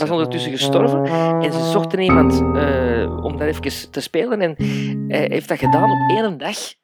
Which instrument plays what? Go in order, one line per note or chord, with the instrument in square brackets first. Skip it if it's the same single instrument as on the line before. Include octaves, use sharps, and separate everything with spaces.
[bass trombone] B2
C#3
E3
E3
[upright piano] E1 C4 G4 D#6 E6 C#7
[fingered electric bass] C#3 G#3
[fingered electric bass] C3 C#4 [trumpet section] A5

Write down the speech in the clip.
was ondertussen gestorven en ze zochten iemand eh, om dat even te spelen en hij heeft dat gedaan op één dag,